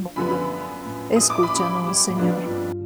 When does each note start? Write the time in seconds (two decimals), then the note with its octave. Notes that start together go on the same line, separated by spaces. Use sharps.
0.16 F#2 D3 F3 B3 B5
1.16 D#6
1.30 D6
1.43 B5
1.56 D6
2.16 F2 F3 B3 D4